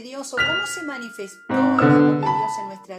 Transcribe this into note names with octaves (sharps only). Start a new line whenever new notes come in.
F6 B6 F7
G#2 C4
D3 B3 E6
A5 B5